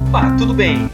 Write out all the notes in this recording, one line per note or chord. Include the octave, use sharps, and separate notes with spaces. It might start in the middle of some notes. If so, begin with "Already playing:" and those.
Already playing: C2 C3
C4
A2